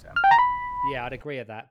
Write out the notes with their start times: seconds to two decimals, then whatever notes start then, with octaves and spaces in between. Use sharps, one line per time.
0.16 F6
0.24 G5
0.31 A#5
0.39 B5